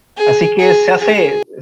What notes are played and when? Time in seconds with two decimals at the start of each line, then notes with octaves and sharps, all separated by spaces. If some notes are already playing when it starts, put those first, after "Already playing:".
0.17 G#4
0.59 G#4
1.00 G#4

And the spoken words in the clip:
Así que se hace,